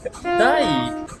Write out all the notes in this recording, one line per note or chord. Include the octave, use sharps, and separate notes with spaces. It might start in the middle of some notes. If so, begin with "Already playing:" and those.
F4
D#4